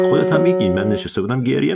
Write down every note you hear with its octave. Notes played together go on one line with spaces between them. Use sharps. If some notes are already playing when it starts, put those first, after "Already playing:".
Already playing: F#3
F#3